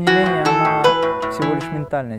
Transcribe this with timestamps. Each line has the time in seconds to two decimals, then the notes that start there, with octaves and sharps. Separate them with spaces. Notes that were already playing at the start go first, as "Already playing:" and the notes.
0.07 E3 F#4
0.26 A2
0.45 E3 A4
0.65 A2
0.84 E3 B4
1.02 A2
1.22 A2
1.42 E3
1.61 E3